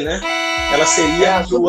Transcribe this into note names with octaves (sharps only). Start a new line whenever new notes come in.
E4 F#5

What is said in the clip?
né? Ela seria é, do